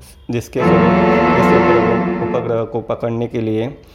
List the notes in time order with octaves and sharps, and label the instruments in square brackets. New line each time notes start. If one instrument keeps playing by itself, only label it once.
[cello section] E2 F#3 A#3 F4 A4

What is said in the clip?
जिसके स्वरूप इस उपग्रह उपग्रह को पकड़ने के लिए